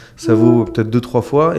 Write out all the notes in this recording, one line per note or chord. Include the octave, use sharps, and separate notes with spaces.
E4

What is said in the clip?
ça vaut peut-être 2-3 fois.